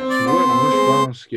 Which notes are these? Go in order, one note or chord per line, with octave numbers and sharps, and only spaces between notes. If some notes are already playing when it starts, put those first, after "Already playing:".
Already playing: C4
D5
B3 C5
C4
G#3